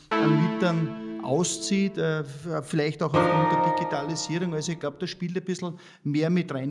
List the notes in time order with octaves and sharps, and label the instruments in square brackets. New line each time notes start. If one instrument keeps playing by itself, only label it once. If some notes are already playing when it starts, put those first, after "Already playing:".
[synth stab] A3 E4
[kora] F3 D4 D#4 A#4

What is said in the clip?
an Mietern auszieht, äh, vielleicht auch aufgrund der Digitalisierung. Also ich glaube, da spielt ein bisschen mehr mit rein.